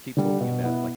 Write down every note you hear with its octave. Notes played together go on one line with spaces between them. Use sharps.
D3 G3
B2
B3 E4